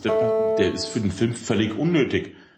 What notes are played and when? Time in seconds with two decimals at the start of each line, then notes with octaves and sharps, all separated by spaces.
0.08 A3